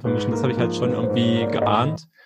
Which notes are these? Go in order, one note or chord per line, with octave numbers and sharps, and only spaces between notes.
G#2 B4
A#3
F3
G#2 B4
C5
G#2
C#5
A#3
D5
A2 D#5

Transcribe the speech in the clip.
vermischen, das habe ich halt schon irgendwie geahnt.